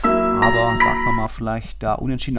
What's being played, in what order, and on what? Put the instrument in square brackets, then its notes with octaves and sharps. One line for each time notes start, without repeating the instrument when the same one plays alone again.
[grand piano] F#3 A#3 E4 [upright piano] E5 E6
[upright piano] A#5 A#6
B5 B6